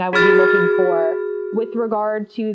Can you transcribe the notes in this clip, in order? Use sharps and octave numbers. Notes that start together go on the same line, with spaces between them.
F#4 G#4 B5 F6 A6